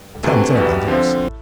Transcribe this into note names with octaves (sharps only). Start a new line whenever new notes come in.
D2 C3 E3 A3
E2 B2 G3 B3 E4
D3 F3 C4 F4